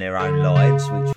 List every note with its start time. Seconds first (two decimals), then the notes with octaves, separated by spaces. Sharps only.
0.20 D3
0.56 C#3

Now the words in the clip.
their own lives, which